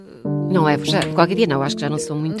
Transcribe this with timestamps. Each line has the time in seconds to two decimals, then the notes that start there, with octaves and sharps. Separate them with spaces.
0.24 D3 G3
0.40 F4
0.56 G3
0.72 A#4
0.87 D#3 A#4
1.03 A#4
1.19 F3 F4
1.34 A#4
1.50 D#4
1.66 A3
1.82 D#4
1.97 A#4